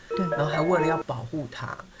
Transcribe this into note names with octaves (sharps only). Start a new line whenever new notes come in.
F4 A#4
D5 F5
E5 G5
E4 A#4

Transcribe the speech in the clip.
对，然后还为了要保护它，